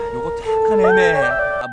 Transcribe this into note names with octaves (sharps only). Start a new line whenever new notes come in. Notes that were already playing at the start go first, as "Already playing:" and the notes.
Already playing: A#4
A4
C#5
D5
E5
D5